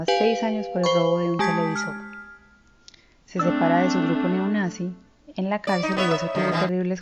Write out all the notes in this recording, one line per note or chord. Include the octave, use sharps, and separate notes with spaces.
G4 B4 F5 G#5
C5 B5 C#6
G#3 G4 A5 G#6 B6
F6
A3 C4 D4 D5 E6
D5
D#4
B3 C#5 E5
E5
D3 D#3 F3
B2 E3 C4